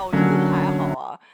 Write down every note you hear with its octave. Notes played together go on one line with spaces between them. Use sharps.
D3 F#3 A#3 C#4